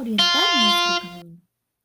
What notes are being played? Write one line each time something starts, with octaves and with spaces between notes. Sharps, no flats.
F4